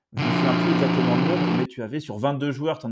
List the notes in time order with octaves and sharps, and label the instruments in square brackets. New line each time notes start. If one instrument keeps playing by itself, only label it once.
[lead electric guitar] D3 F3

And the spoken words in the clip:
je me souviens plus exactement le nombre, mais tu avais sur 22 joueurs, tu en